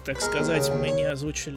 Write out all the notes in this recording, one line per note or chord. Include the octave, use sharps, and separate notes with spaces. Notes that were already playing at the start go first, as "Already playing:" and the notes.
B4
G#3 A#4
D#2
C#3
D#2
C#5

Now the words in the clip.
так сказать, мы не озвучили